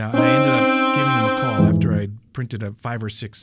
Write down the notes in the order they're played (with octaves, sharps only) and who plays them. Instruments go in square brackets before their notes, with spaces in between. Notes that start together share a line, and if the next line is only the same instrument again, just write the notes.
[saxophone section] C4 [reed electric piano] C#4 D#4
[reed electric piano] F2 G#2 E3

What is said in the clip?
out. And I ended up giving him a call after I printed up five or six